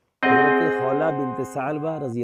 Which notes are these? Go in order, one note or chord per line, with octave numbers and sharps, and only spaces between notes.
C4 G#4 C5 D#5 F#5